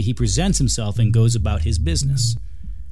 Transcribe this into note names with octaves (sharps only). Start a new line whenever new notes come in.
G1
A#2
D#2
C#3
A#2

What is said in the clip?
he presents himself and goes about his business.